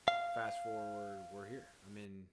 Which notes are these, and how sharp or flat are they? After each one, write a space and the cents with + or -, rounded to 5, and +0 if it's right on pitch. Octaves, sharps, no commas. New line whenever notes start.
F5 -15